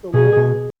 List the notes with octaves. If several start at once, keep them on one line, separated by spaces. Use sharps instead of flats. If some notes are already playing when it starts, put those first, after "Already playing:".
B2 G#4
B2